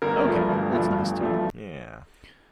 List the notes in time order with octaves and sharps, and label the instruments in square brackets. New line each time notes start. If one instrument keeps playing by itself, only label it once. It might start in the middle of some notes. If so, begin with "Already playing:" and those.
[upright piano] G1 A#4
G2 F3 A3
G1
G2 F3 A3
G1
G2 F3 A3